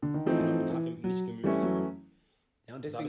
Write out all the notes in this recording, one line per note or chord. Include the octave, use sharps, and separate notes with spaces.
D3
D#3
E3 F3 A3 C4 D#4
E3
E3
F#3
E3 G3 A3 C#4 E4
F#3